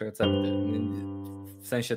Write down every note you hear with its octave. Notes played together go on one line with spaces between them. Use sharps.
G2 G4 B4 C5 F7 G7